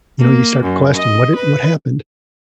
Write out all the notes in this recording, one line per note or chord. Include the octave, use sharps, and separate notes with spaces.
A#3
F#2
D#5
B4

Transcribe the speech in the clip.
you know, you start to question what it, what happened.